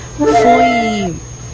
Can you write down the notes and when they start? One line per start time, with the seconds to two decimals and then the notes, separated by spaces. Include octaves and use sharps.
0.18 D4
0.25 A4
0.33 F5
0.40 E5
0.47 F5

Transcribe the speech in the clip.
Foi